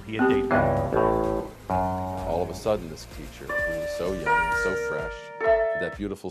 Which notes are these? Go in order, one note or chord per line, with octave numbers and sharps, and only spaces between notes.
B3 C4 G4
C#2 G2 E3 B3 C#5 E5
A1 A2
F#2
D5
A#4
A4 E5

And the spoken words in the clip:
he had dated. All of a sudden, this teacher, who was so young and so fresh, had that beautiful